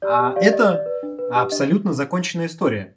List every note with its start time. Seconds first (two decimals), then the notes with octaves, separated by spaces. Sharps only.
0.02 G4 D5
0.20 G4
0.36 G4 D5 F5
0.53 D5 D#5
0.69 D5
0.86 B4
1.03 D4
1.19 B4
1.36 G4
1.52 D4 D#5